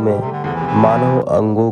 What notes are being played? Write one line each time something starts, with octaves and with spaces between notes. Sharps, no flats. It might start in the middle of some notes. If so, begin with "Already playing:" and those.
Already playing: G3
B2 G4
C3
A3
D3
E2 D3
E3
C3
E3
F3
B3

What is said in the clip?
में मानव अंगों